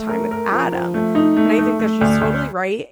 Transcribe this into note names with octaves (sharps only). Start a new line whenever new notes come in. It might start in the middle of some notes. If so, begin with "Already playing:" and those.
Already playing: A3
A#4
A#4
F3
F3
A3
D#4
A3
A3
A3
D2
D2